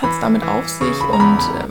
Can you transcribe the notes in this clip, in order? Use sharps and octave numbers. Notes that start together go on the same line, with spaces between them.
E3 B5
E3
C#3 C#6
B5
A#5
E2 B5
B5